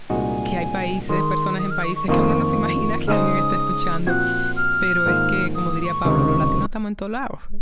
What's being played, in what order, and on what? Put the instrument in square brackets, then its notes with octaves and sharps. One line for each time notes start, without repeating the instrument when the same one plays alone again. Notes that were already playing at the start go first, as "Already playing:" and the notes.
[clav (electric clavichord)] C2 A#2 G#3 D#4 F#4 [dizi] G#5
[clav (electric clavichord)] D#3 G#3 D#4 [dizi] C6
[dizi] D#6
F6
C#6
C#6
[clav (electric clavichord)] F2 D#3 A#3 F4 C5 [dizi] C#6
[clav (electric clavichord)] C#3 G#3 D#4 G#4 C5 [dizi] D#6 F6
[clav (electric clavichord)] A#2 F3 C4 F#4 [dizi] F#6 G#6
[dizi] F6
[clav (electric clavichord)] G#2 D#3 A#3 F4 C5
[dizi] D#6
D#6
C#6
[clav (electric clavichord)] C#2 C3 D#3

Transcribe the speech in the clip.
que hay países, personas en países que uno no se imagina que alguien esté escuchando. Pero es que, como diría Pablo, los latinos estamos en todos lados.